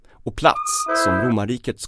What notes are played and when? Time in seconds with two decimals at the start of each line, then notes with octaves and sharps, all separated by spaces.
0.55 D#6
0.88 E4 C5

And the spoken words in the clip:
och plats som romarrikets